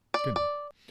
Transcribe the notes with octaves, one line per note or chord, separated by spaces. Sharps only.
D5
D5